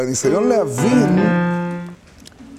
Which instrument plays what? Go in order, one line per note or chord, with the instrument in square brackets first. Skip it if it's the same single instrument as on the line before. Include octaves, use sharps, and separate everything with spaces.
[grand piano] G#3
B2
D3
D#3
F3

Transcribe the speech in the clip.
הניסיון להבין